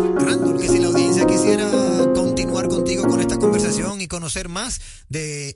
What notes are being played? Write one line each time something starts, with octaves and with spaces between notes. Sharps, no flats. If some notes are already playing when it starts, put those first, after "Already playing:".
Already playing: F#3 F4 G#4
C#4 F4
A#2
C#4 F4
A#2 C#4 F4
C#4 F4
F#3
C4 D#4
G#3
C4
F3
C4
A#2
C4
F3
C4
A#2 A#3 C#4
G#3